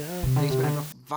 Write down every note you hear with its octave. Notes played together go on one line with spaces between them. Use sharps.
C3
D3
C3
D3